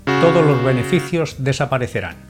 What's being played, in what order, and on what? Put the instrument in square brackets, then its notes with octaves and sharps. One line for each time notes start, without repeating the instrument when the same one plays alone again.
[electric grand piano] C#3 F#4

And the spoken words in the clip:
Todos los beneficios desaparecerán.